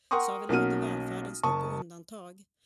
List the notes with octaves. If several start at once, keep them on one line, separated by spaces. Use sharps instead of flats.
A#4 F#5 G5 C6 C#6 D#6
B1 A#3 C#4 F#4 F6 D#7
F#1 A5 C#6 D#6